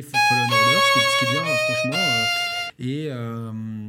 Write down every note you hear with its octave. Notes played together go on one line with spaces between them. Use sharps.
G#5
C#5 C#6
D#5
F5